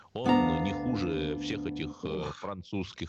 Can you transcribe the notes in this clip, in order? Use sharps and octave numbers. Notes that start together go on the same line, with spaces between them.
D2 B3 D4 F5 A#5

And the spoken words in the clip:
он не хуже всех этих э, французских